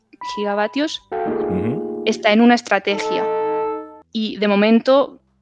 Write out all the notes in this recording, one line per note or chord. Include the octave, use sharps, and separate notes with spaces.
B5
F#4 A4 F5 G5
A3 A#3 D#4 F4 G4 G#4
D#4 A4